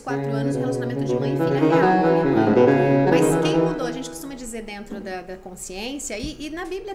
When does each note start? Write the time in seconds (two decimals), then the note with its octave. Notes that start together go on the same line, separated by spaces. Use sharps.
0.10 C#3
0.44 C#3
0.53 B2
0.95 C#3
1.08 B2
1.20 C#3
1.39 E3
1.50 C#3
1.60 D#3
1.71 E3
1.82 F#3
2.03 E3
2.24 C#3
2.35 A2
2.46 G#2
2.56 B2
2.67 C#3
3.06 F#3
3.11 E3
3.21 D#3
3.31 E3
3.43 D#3
3.53 E3